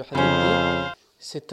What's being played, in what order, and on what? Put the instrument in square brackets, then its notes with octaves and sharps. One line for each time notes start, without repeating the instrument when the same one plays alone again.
[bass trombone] F2 [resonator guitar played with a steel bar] C#3 C#4 [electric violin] C5 F5